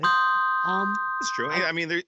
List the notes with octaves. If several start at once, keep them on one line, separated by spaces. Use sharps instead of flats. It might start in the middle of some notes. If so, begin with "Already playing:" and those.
C6 D#6 G6